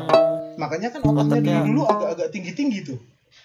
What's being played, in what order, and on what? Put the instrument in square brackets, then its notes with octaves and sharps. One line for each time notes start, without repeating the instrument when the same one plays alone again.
[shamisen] D#3 E5
[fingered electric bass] D3
[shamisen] G#3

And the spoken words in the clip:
Hmm. Makanya kan otaknya Otaknya- dulu-dulu agak-agak tinggi-tinggi tuh.